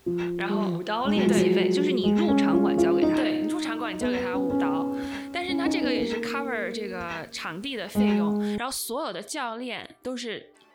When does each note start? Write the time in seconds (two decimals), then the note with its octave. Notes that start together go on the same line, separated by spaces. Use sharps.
0.06 F3
1.05 G#3
1.16 F#3
1.26 F3
1.37 F#3
2.04 G#3
2.28 C#4
2.52 F4
2.78 F4
3.02 D#4
4.01 B3
4.17 B3
4.34 C#4
4.50 C#4
5.49 C#4
5.65 D#4
5.81 B3
5.98 A#3
7.95 G#3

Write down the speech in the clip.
然后五刀练习费就是你入场馆交给他，对你入场馆，你交给他五刀，但是他这个也是 cover 这个场地的费用，然后所有的教练都是